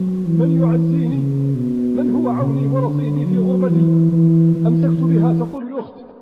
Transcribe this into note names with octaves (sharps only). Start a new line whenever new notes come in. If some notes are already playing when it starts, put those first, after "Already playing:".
Already playing: F#3
E3
C#3
B2
C#3
D3
F#3
E3
E3
E3
E3